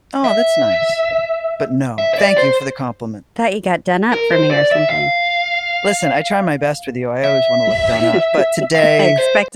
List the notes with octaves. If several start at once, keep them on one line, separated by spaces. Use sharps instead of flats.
E5
E5
E5
D5
C5
A#4
C5
D5
E5
F5
E5
F5
E5
E5
C5